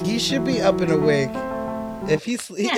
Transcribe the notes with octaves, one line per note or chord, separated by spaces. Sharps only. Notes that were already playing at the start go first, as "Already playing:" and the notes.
Already playing: E3 F#3
E3
F#3
E3
F#3
F#3
A3
C4
A3
A3
G3